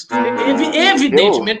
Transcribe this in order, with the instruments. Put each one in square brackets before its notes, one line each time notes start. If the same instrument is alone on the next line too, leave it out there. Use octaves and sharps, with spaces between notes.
[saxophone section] A#2 [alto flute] B3
[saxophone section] G#2
[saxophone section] F#2 [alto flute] C#4
[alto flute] D#4
B3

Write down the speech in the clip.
evidentemente, eu...